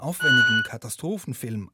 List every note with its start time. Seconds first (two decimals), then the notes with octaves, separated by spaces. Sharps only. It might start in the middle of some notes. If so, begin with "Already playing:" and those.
0.21 F#6